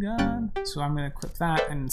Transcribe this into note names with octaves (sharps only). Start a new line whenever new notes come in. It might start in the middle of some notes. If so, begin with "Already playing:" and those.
G1 G3 C#4 G5 F#6 A6
G4
A4 B4 C5 D5 E5 G5